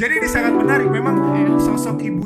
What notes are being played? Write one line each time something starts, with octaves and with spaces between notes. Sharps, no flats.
A4
B3 B4
D4
B3 E4
F#4
C#3 G4
C#3 F#4
G3 E4
C#4
C#3 D4
D4
B3 E4
B3
D3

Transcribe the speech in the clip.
Jadi ini sangat menarik. Memang Iya. sosok ibu